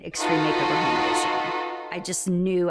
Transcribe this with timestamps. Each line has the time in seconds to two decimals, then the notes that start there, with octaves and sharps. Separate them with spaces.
0.17 D#4 F4 F#4 A4 B4 D#5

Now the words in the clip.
Extreme Makeover Home Edition. I just knew